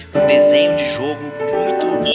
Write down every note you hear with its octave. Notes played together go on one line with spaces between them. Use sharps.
D3 G3 D4
A4
G4
F#4
D#4
A#2 A3 D4